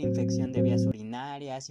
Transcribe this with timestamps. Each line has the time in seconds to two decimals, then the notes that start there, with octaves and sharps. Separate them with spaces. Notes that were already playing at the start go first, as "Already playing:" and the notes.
0.03 A2 F#3 C4
0.56 A2 F#3 C4